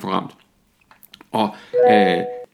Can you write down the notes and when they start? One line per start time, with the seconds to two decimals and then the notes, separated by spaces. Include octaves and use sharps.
1.73 B4
1.78 D#5
1.83 F#5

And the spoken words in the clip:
får ramt. Og øh,